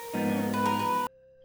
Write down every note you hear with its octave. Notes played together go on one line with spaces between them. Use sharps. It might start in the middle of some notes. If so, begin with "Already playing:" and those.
Already playing: A#4
G#2 F3 B3 D#4
B4
A#4
B4